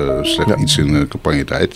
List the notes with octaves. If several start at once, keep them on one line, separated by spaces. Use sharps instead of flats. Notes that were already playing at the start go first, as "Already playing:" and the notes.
D#5
E4
A#5
D3
G#2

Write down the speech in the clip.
slecht Ja. iets in uh, campagnetijd.